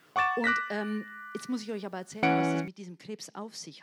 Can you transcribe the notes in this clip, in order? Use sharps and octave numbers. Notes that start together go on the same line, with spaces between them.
F#5 C#6 D6 A6 E7
D6 F#6 A#6 B6
E3 C#4 F#5 C#7 D7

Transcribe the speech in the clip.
Und ähm, Jetzt muss ich euch aber erzählen, was das mit diesem Krebs auf sich